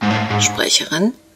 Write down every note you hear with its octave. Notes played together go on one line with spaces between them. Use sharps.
G#2
A2
G#2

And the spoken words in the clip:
Sprecherin